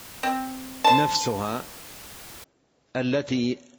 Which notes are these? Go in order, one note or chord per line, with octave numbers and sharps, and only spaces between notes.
C4
C5 A5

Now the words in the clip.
نفسها التي